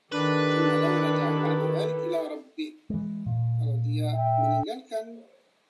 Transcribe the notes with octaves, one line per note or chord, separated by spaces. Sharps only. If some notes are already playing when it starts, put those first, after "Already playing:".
D#3 D4 E4 G4 A4 B4
E3 G#3
A#2
E5 G5